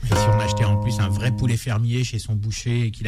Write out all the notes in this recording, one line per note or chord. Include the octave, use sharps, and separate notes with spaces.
F2 G#2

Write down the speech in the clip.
Et si on achetait en plus un vrai poulet fermier chez son boucher et qu'il